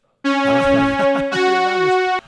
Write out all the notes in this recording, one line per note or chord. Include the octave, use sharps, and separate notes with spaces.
C#4
F#4